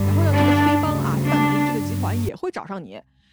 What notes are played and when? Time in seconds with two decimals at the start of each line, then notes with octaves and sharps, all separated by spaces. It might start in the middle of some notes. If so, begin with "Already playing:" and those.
Already playing: G2 D3 G3
0.32 D4
0.79 D2 C#3 G3
1.26 D4
1.73 G2 F#3